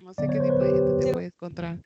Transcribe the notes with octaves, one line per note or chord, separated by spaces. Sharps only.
D3 F#3 B3 D5
C#5
C5
B4
G4